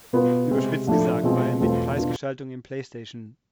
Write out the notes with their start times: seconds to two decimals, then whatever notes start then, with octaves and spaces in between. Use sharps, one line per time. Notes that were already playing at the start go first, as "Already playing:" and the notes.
0.13 B2 B3 F4
0.50 C3 G#3 C4
0.87 A2 F3 A3 D4
1.23 B2 G#3 C4 F4
1.60 E2 B2 A3 C4 F4
1.97 B2 B3 D4 F4